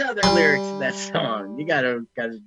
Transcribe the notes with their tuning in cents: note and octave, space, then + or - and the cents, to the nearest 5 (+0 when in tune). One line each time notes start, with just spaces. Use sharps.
G3 +0 G#5 -45 C6 +0